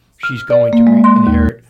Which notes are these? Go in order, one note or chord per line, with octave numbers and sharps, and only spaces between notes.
F6
D5
A#3
G#3
C6
D#2